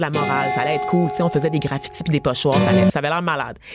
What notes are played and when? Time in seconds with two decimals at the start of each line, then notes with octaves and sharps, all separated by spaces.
0.13 F4 F#4 G#4
2.52 G2 A#2 F#3 G4 D5 A5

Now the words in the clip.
la morale. Ça allait être cool, tu sais. On faisait des graffitis puis des pochoirs, ça, allait, ça avait l'air malade.